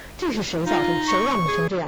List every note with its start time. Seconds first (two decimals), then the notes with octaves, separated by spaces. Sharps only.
0.66 D#4 F4
1.08 C#6
1.48 G#4